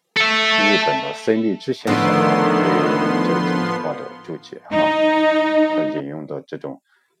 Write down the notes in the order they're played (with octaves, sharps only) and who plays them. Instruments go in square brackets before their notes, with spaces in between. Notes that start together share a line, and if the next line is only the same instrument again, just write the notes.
[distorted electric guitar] A4 E5
[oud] A2 D3 [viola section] D#3 A3 [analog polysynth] F3 B3 C6
[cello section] D#4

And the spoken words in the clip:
日本的森立之先生啊，对这几句话的注解啊，他引用的这种